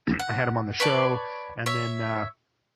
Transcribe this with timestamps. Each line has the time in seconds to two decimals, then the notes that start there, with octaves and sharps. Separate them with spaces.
0.19 F#5
0.80 B4 C#5 D5 A5
1.66 C#5 E5